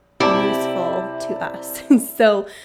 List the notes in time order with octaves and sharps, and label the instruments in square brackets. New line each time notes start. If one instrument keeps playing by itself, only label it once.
[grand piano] C3 D5 A5 [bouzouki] E4 [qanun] G4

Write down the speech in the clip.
useful to us. so,